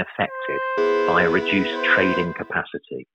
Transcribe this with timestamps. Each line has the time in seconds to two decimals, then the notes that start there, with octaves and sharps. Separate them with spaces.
0.27 C5
0.77 B3 E4 G#4 B4
1.73 C5